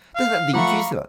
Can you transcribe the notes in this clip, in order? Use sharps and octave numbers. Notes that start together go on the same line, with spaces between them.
F5
F3 A3 F5 F#5 A#5 B5 C#6 D6